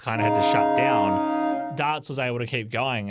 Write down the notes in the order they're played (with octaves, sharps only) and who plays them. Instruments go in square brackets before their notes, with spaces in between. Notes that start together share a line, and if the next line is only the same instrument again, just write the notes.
[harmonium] C#3 D#4 F5